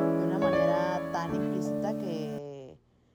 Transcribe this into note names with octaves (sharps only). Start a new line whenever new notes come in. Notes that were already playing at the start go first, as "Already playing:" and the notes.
Already playing: E3 G#3 C#4 E4 D5
C#5
D5
D3 A3 D4
D5